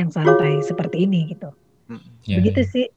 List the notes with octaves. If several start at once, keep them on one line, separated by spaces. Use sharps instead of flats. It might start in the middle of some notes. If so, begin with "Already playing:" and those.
F4 F#4 G#4 C#5 F5 D6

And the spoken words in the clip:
yang santai seperti ini gitu. Yeah. Begitu sih